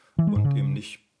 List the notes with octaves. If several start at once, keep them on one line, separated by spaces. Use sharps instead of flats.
E3
G#3
G#2
C#3